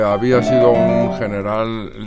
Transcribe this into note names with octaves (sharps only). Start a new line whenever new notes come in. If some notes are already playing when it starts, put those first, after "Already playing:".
G5
D3 A3 C#4 E4 F#5
E5
D5
C#3 F#3 B3 E5
D5
G4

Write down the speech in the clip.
había sido un general